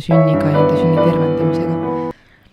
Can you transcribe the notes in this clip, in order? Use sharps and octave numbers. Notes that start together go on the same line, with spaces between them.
E3 C#5 E5
G2
B3 B4 D5
B3
E3 B4 D5
B3
E3
E3
B3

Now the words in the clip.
sünniga ja enda sünni tervendamisega.